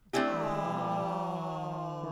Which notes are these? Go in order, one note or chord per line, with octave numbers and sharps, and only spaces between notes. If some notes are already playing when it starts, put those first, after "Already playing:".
A3 C4 D4 E4 G4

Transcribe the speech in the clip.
Oh.